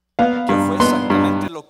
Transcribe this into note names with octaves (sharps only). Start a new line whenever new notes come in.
B3 F5
G2
B3 C6
G2